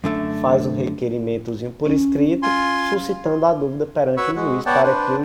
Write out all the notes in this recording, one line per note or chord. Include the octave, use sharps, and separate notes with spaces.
F#2 D3 A3
C#4
F4 G#5 C6
F#4 B4 C#5 B5 C#6 E6
G#3 F#4
B3 C#5 D5 F#5 G5 A5
D4 B4 C5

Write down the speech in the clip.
Faz um requerimentozinho por escrito, suscitando a dúvida perante o juiz, para que o